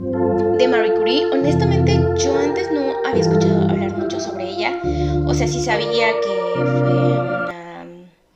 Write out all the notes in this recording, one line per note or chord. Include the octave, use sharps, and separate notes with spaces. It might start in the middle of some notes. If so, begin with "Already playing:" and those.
Already playing: G2 F3 C4
F4 A4
F2 C3 E3
G4 A#4
G2 E3 G3 F4 A4
F4
F4
E4 G4
F4
F4
D2 D3 F3
A#4 D5
C3 F3 A#3 D4 D5 F5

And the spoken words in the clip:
de Marie Curie. Honestamente, yo antes no había escuchado hablar mucho sobre ella. O sea, sí sabía que fue una